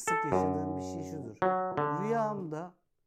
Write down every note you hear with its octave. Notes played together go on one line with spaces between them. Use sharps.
A4
F#2
F#3
D3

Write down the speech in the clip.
sık yaşadığım bir şey şudur. Rüyamda